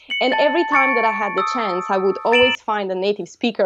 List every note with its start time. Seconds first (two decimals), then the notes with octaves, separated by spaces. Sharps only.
0.10 C#7 F#7
0.32 A5 A6
0.72 C#6 A6 C#7 D7
1.38 D#6 E6
2.31 A#5 A6 D7 E7 F#7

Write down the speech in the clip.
And every time that I had the chance, I would always find a native speaker